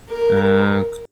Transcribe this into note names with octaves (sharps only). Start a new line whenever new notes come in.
A#4